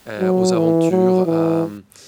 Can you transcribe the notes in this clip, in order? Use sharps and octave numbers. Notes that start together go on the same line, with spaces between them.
F#3
E3
F#3
E3